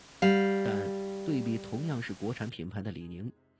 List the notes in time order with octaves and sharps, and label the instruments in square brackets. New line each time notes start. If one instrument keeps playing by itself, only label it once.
[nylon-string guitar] G3 F5